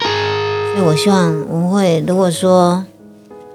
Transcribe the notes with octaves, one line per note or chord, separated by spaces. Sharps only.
G#4 A#4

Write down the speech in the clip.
所以我希望文慧，如果说